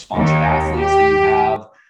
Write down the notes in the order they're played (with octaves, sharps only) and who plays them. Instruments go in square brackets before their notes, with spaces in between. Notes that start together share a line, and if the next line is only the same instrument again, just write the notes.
[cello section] D#2
G4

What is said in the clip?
sponsored athletes that you have?